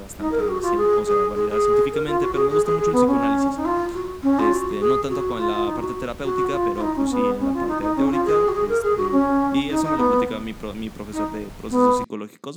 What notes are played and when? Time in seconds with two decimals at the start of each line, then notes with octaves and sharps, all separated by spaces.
0.19 D#4
0.31 A#4
0.39 G#4
0.48 F#4
0.62 F4
0.77 G#4
1.06 G#4
1.35 G#4
1.49 G#4
1.92 A#4
2.06 F4
2.21 F#4
2.35 G#4
2.49 G#4
2.64 G#4
2.78 G#4
2.92 B3
3.07 C#4
3.56 D#4
3.65 F4
3.94 F#4
4.22 C#4
4.39 F4
4.51 F#4
4.80 G#4
5.09 F#4
5.37 F4
5.51 F4
5.66 D#4
5.80 F#4
6.23 F#4
6.52 F4
6.74 F4
6.81 D#4
6.96 C#4
7.10 B3
7.39 C#4
7.53 F4
7.67 D#4
7.81 D#4
7.96 C#4
8.10 F4
8.25 G#4
8.48 F#4
8.53 G#4
8.68 A#4
8.83 G#4
8.97 F#4
9.12 C#4
9.69 D#4
9.84 D#4
9.97 B3
11.12 D#4
11.70 B3